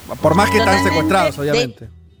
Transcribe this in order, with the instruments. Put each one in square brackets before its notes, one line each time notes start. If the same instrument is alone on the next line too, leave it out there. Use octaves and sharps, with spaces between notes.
[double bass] F#2 [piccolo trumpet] B5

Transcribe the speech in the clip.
Por más que están Totalmente, secuestrados, de- obviamente.